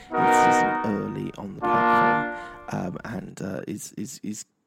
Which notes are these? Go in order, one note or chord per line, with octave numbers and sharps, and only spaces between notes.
B3 D#4 F#4 A#4
A#3 D4 F4